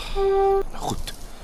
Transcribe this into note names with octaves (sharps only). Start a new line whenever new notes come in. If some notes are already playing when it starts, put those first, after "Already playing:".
G4